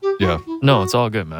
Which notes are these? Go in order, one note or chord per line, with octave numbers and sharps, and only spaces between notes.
G4
E4
F#4
E4
F#4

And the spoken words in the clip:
Yeah. No, it's all good, man.